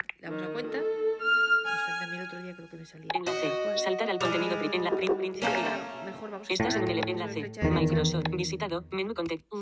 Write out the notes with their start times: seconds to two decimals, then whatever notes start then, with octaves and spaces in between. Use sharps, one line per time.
0.27 D#3
0.67 A4
1.21 F6
1.65 G#5
3.26 F#4 D#5
4.21 G3 G#3
5.42 A3 A#3 C#4
6.60 A2
7.62 E2 D#3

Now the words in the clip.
Damos a cuenta. No obstante, a mí el otro día creo que me salía. Enlace. Saltar al contenido. En la principio. Mejor vamos a Estás en el enlace. Microsoft. Visitado. Menú contexto.